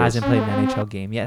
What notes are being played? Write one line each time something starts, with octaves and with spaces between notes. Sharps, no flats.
C#4
C4
A3
C4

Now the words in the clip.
Hasn't played an NHL game yet.